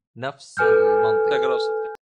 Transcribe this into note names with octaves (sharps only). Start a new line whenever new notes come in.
A4 B4 G#5 F6 G6